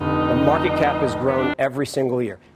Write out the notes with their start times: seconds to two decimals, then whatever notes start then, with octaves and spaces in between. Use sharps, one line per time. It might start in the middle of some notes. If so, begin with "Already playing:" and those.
Already playing: F1 F2 D3 D#4
1.28 B3
1.37 D4